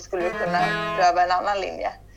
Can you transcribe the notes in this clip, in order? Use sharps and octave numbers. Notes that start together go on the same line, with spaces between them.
A3
G#3
F3
E3 G#3